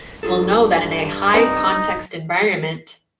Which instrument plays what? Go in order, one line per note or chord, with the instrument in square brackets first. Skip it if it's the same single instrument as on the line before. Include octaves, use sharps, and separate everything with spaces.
[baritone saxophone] G2 [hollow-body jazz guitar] F4 G#4 A4
[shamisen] C4 D4 B4 [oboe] D#4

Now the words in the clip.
will know that in a high context environment,